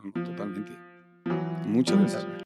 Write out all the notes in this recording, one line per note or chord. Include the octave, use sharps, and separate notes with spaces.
F3
F3
E3 F#3
F3 G3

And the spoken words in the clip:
Totalmente. Muchas veces.